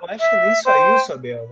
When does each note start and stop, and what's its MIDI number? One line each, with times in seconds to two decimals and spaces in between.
0.20 0.59 76
0.66 0.99 72
0.66 1.00 79